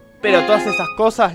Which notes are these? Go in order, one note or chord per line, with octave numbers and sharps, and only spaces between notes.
C4 F4 G#4
D#6